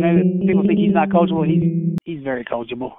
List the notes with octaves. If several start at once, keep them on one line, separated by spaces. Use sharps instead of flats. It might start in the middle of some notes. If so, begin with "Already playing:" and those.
Already playing: F3
F#3
G3
G3
G#3
G#3
G3
F#3
E3
F3
E3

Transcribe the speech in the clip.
Maybe people think he's not coachable. He's he's very coachable.